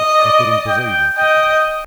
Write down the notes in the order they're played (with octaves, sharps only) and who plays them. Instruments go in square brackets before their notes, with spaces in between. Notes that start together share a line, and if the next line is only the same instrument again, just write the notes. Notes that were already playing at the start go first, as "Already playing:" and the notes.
Already playing: [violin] D#5
[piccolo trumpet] D5
G5
[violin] D#5 [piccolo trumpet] G5